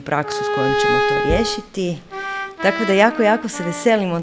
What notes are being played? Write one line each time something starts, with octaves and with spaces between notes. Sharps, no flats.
G#4
G4
E4
D#4
D4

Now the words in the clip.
praksu s kojom ćemo to riješiti. Tako da jako, jako se veselimo